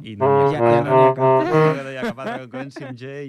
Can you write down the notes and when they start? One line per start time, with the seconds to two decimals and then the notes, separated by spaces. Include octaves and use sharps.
0.21 C3
0.27 C#3
0.56 A#2
0.87 C3
1.17 C3
1.48 D#3